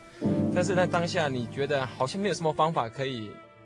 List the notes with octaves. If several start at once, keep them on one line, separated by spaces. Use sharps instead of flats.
G#1 G2 E3 A3 D4